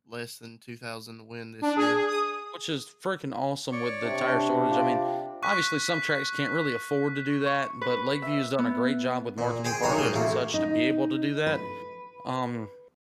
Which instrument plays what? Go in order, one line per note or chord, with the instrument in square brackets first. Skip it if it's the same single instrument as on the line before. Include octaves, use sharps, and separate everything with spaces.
[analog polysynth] D4
G#4
G#4
D#6
[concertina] C#5 D5 C#6
[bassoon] C3 [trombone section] D4
[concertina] C4 D5 [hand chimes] F4 F5 G5
[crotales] C#6 F#6 B6
[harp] C#6
B4
E5
B3
[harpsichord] A#2
G#4 C5 G5 G#5
B1 F#3 D#4 C5 A#5 C6
G#4
A1 F2 A3 A#3
[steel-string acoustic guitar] D#4
B4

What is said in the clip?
less than 2,000 to win this year. which is freaking awesome with the tire shortage. I mean, obviously some tracks can't really afford to do that, but Lakeview has done a great job with marketing partners yeah. and such to be able to do that. Um,